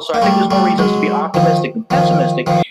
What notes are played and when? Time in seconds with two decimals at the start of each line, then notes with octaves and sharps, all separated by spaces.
0.14 A#3
0.22 G3 A3
0.51 G3 A3
0.78 F#3 G#3
1.34 D#3 F3
1.90 D#3 F3
2.46 D#3 F3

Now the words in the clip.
So I think there's more reasons to be optimistic than pessimistic